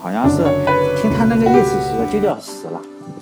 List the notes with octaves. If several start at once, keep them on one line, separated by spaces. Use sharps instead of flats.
F#1 F#2 D3 D4
C#5
B4
C#2 B2 A3
F#4
G4
D2 D3 G3